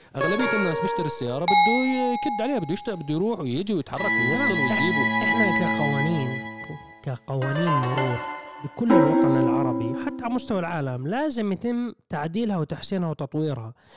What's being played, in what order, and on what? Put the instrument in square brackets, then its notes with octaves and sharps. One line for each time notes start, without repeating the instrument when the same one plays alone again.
[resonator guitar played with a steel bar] C#5
A#4
[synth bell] G#5
[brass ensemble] A2 [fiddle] G#5 B5 [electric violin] B6
[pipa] D#4
D5
D3
F#4
D4
[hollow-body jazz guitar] C4 C#4 E4 C5 C#5 A#5